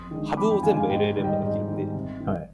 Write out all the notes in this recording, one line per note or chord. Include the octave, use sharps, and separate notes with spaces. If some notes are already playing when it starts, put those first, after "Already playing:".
Already playing: F2 C6 D#6
D#3 G#3 D4
F2 B5 D6
G5 B5
D#3 G#3 D4 F5 G#5
F5 G#5
G#2 D#5 G5
D#3 G3
D#5 G5
G#2 D#5
D#3 G3
C3
D#3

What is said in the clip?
ハブを全部 LLM ができるんで、はい。